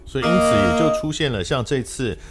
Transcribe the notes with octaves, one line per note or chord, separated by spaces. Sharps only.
A#3 D#5 D#6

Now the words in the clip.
所以因此也就出现了像这次，